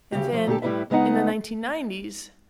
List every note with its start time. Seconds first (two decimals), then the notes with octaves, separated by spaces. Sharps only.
0.12 D2 C#3 G4
0.32 F3 G#3 A3
0.47 A#2 D3 F#4 G4 A4
0.62 A2 G3 E4 A4 B4 E5
0.90 C#3 G#3 B3 D#4 F#5